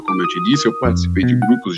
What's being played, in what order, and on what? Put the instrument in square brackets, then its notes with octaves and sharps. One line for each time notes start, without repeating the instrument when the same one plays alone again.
[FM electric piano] D6
D#6
F2
B2
F#5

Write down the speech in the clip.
como eu te disse, eu participei de grupos